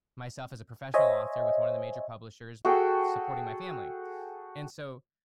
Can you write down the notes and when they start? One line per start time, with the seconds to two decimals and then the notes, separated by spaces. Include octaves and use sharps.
0.94 C5 C#5 D#5 E5 G#5
2.65 F#4 G#4 A4 G5